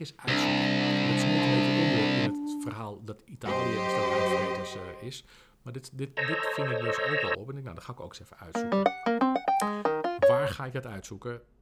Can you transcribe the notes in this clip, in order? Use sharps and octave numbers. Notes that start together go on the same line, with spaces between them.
C2 D4
F#2 G4 C5 D#5
A4 C5 C#5 D#5 A#5 E6
A#3
G3
F#5
A#3
C4
F#5
G5
G#3
D#3
F4
C#5